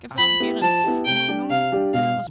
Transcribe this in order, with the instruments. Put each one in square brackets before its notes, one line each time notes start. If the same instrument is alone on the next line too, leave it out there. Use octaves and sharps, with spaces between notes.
[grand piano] F3 [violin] B5
[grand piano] B3 E4 G4
[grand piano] F3 [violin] A5
[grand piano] B3 E4 G4
[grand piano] C3 [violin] G5
[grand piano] G3 D4 G4
[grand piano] C3 [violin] F5
[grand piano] G3 D4 G4
[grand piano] B2 [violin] F5